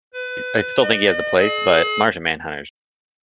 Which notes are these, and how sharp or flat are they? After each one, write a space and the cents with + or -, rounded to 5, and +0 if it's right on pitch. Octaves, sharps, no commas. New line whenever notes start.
B4 +25
D#5 -45
G#4 +40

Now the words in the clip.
I still think he has a place, but Martian Manhunter is